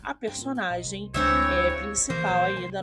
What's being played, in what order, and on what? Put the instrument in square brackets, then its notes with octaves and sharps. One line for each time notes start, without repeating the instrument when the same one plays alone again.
[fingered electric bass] D2 G#3 D4 [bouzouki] E3 C4 E5 [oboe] C#5
[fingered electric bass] E3 [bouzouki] A#3 [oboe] C5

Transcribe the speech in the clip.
a personagem é, principal aí da